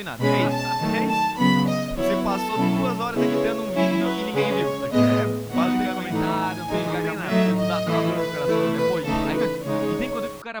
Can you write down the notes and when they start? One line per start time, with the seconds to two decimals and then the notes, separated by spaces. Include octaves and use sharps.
0.20 B2 G#3 C#4 B5
0.49 A5
0.79 D#3 F#3 A3
1.09 A5
1.38 C#3 F#3 B3 B5
1.68 D#5
1.97 F#3 B3 E4 C#5
2.27 A4
2.56 B2 F#3 C#4 E4
3.14 C#3 G#3 B3 E4 C#5
3.74 F#3 C#4 E4
4.04 B4
4.33 C#3 G#3 C#4 B4
4.62 C#5
4.92 A2 G#3 B3 D#5
5.50 F#3 B3 D#4 F#5
6.09 A2 E3 A3 D#4
6.40 G#5
6.69 E3 G#3 D#4
7.28 A2 F#3 A3 D#4 E5
7.57 D#5
7.87 E3 A3 E4
8.17 B4
8.46 E3 A3 E4
8.76 B4
9.05 C#3 E3 A3 D#4 A4
9.34 B4
9.63 C#3 G#3 D#4 C#5